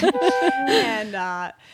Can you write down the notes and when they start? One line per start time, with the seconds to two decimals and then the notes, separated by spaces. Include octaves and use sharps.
0.14 B4 G5
0.54 C#4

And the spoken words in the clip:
and uh,